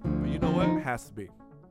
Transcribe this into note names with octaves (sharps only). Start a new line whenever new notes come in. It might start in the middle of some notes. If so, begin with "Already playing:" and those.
D2 D3 F3
D#2 D3 F3 C4
D#4